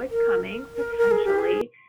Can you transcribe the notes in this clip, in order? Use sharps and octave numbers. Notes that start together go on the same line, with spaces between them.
A#4
A#4
A#4
G#4
G4
G#4